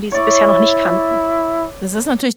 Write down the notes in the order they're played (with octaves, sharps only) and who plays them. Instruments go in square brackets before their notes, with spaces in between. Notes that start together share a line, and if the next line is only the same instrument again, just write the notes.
[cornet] E4 [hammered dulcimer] C#5 D5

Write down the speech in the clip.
die sie bisher noch nicht kannten. Das ist natürlich